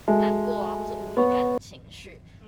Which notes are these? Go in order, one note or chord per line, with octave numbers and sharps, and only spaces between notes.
G#3 F#4 A4 E5 A5
B3 C#5 F#5 C#6